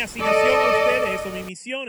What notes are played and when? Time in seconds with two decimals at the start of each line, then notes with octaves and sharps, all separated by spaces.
0.22 A4 D5 D#5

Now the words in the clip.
asignación a ustedes o mi misión